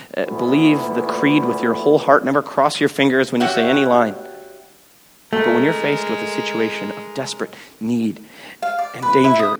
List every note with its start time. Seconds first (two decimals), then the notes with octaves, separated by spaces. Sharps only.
0.24 D2 A#2 E3 A3 B3
3.40 F#4 G4 C#5 E5 F#5
5.33 G#3 A3 A#4
8.62 F5
8.78 D5
9.02 B4
9.24 E4
9.39 D#6